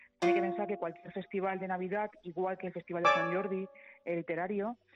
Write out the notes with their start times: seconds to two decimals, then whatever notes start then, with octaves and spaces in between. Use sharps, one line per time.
0.22 F4 F#4
3.04 C#5 D5 G#5 D6 E6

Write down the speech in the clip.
Tiene que pensar que cualquier festival de Navidad, igual que el Festival de San Jordi, el literario,